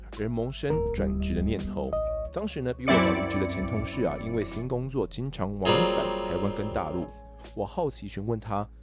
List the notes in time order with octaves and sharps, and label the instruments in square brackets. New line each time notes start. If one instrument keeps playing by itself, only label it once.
[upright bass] D1 D#2 [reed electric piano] A#4
[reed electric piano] G3
[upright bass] C4 C#4
[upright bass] A1 [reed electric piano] D#5
[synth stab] F#2 C4 E4 D5 C#7
[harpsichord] F#3 G3 A#3 C4 F4 G#4